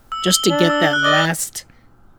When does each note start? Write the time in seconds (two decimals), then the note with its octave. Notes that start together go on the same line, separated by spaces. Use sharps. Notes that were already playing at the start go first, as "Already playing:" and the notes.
0.12 E6
0.30 G7
0.49 D4
0.70 E6
0.93 F#6
1.04 D5 D#5 G7